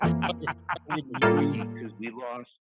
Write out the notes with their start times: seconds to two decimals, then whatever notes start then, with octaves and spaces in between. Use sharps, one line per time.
0.02 F2 E3 A#3
1.22 A2 G3 A#3 F4 A4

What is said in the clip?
I would lose. because we lost.